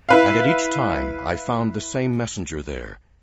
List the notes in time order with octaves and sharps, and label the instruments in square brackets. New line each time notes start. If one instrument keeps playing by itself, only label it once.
[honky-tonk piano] E4 B4 F5